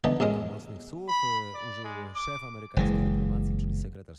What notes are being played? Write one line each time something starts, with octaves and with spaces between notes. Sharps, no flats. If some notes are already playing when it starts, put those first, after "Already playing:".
D3 E3 B3 D#4
A1 A2 G#3 A#4
B5
D5
G#3
D6
F#1 E3 G#3